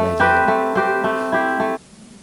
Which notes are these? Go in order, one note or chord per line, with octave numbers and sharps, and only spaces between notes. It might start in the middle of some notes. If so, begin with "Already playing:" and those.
Already playing: A3
C4 G4 B4
A3
C4 G4 B4
A3
E4 G4 C5
A3